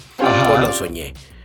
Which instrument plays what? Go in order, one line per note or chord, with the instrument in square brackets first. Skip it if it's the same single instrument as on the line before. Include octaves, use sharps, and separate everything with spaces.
[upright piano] C4 C#4 G4 [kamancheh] F4 D5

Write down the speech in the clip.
o lo soñé.